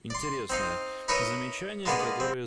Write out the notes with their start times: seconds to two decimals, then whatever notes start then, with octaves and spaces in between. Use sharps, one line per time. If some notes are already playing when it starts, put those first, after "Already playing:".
0.10 D5 C6
0.50 C4 D#4 F5
1.08 D#4 A#4 B4 C#5 D#5 E5
1.85 G#3 A#3 B3 D4 F5
2.20 C4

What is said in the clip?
интересное замечание, которое